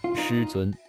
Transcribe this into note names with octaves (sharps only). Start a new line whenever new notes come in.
F4
D#4